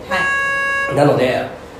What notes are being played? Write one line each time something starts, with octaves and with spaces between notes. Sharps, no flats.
C#5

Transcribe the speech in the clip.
はい。なので